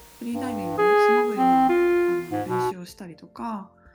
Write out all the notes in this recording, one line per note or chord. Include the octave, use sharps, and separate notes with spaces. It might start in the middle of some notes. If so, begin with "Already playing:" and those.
G2
G#4
C4
F4
G#2
B2